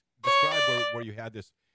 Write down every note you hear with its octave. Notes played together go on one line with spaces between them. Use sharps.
C#5
D5